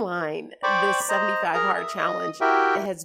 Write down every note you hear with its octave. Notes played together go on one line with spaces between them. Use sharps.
C5 D5 G5 B5 C#6 D6
C5 D#5 A#5
G#4 A#4 A#5
E5 D#6
D#5 D#6
E4 F#4 G4 A#4 E5 G5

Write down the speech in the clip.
line, this 75 hard challenge has